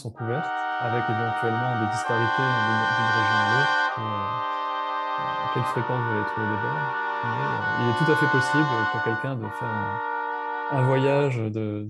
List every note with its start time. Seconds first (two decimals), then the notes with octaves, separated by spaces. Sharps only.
0.17 D#4 G4 A#4 F#5
2.02 D4 F#4 C5 G5
3.88 D4 G4 C5 D#5
5.72 G3 D4 F#4 A#4
7.58 D4 F#4 C5 F#5
9.42 D4 F#4 A#4